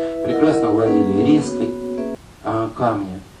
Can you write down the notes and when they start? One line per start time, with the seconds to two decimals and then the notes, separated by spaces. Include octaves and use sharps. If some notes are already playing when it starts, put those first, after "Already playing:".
Already playing: E4 B4 E5
0.30 E4 A#4 D#5 F#5
0.86 A#3 C#4 G#4 B4 F#5
1.42 B3 F#4 C#5
1.97 A#3 C#4 G#4 B4 E5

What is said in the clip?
прекрасно владели резкой а, камня.